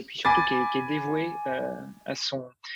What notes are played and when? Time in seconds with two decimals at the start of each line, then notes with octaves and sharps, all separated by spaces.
0.25 G#5 B5 D6 A6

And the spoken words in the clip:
puis surtout qui est, qui est dévoué à son